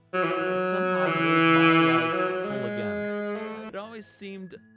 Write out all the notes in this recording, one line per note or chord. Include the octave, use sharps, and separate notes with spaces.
F#3
E3
F#3
E3
E3
F#3
F#3
G#3
A3